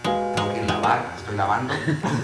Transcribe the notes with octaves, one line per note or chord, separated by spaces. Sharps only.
G#3 F#4 B4 F5 G#5
G#3
G#3
A#3